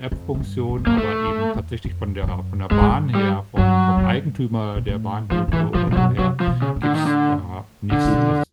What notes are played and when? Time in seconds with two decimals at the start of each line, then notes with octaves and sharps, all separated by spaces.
0.12 F2
0.34 F#2
0.40 G2
0.69 F#2
0.78 F2
0.86 F#2 A#3
0.98 E2 A3
1.27 F2
1.55 E2
1.85 F2
2.23 G2
2.28 F#2
2.71 G2 G#3
2.81 G#2
2.90 G2
3.15 G3
3.58 G2 F#3
3.97 F#2
4.02 G2
4.76 A#2
4.88 A2
5.31 A2 F3
5.48 G#2
5.53 A2 E3
5.75 A#2 F3
5.87 A#2
5.93 F3
5.97 B2 F#3
6.19 C3 F#3
6.40 F3
6.47 B2
6.62 C#3
6.76 A2
6.83 D3
6.95 D#3
7.06 D3
7.91 A#2 D3
8.05 C3
8.13 B2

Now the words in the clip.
App-Funktion, aber eben tatsächlich von der, von der Bahn her, vom, vom Eigentümer der Bahnhöfe oder so her, gibt es da nichts. Mhm. Also es